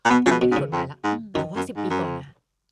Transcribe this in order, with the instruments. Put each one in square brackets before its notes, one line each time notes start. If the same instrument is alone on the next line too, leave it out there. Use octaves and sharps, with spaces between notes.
[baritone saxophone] A#2
[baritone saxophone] B2 [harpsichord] B3
[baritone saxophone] C#3 [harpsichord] F3
[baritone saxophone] B2
[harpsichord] B2
[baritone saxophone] G#2
[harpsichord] C#3
[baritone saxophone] F2
G#2
[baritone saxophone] F#2 [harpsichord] D#3
[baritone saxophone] F#2
G#2
F#2
F2